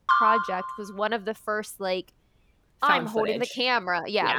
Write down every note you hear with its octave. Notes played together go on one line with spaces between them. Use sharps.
C6 D6 F6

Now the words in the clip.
project was one of the first like i'm Found holding the camera yeah, Yeah.